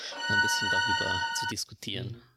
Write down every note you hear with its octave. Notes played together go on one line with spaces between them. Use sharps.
A#5 F#6